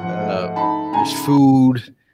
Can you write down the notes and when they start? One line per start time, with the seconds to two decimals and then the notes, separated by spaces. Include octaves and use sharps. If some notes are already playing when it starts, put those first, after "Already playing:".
Already playing: G#2 F3 F#5
0.19 A3
0.56 D#4 A5 B5
0.93 C#3 G#5 A#5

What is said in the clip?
Uh, there's food,